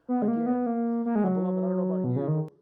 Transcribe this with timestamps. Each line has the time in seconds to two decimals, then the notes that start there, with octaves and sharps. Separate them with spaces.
0.09 B3
0.22 G#3
0.28 A#3
0.46 B3
0.66 A#3
1.06 A#3
1.15 G#3
1.24 F#3
2.04 B2
2.16 C#3
2.28 D#3